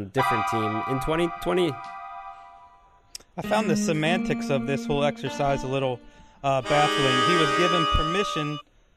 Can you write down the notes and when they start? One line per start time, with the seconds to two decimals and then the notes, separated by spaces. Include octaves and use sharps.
0.18 F5 G5 B5 D6 D#6
3.44 G#3
4.06 A#3
5.27 D4
6.65 G#3 D#4 G4 D5 D#6